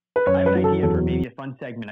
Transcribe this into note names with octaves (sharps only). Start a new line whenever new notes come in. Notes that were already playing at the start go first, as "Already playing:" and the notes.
B4
F#2 C#5
C#5
B4
F#3
A4
E2 A4